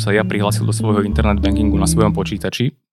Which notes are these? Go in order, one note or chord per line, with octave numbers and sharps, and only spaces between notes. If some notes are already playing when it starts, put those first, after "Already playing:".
Already playing: A2
F#3
A2
A3
D2
D4
E3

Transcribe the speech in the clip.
sa ja prihlásil do svojho internet bankingu na svojom počítači,